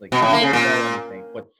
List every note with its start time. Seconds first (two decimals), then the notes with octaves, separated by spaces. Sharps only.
0.12 B2
0.22 A2
0.33 A#3
0.43 C#3
0.53 A#2